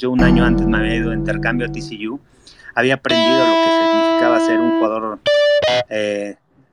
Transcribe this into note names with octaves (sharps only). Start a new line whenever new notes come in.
F#1 D3 F#3 G3 E4 F#5
E4
D5
D#5 F#5